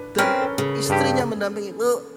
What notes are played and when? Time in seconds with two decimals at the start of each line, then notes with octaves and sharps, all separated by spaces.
0.18 C4 C#4 A#4 B4
0.58 C#3
0.90 G2 G4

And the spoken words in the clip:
Dan istrinya mendampingi, bu,